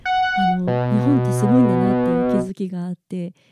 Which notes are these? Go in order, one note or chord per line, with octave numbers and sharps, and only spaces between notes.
F#5
B2